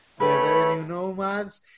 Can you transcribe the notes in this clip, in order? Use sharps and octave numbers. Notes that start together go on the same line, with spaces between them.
A3 E4 G#4 B4 C#5 G5 B5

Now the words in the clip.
Revenue Nomads,